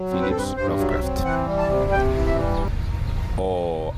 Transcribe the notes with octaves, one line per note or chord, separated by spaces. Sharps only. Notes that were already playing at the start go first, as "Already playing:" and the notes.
Already playing: F#3
C4
B4
A4
G2 B4
G2 C5
F#3
E5
C4
E3 F#5
G3
A5
C3
C3 G5
E3
E5
G3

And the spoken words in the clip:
Phillips Lovecraft. O